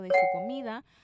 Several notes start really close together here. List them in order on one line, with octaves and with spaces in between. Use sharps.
C#5 F#5 G5